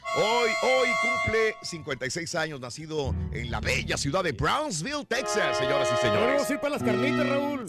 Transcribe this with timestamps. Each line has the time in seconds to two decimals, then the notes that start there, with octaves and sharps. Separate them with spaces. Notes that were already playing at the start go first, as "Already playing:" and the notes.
0.05 E5 F5 C#6
3.05 A1 E2 D3 F#3
3.27 C#2
3.47 D#1 D2
5.13 F4 G#4 D#5
6.80 B2 D#5 E5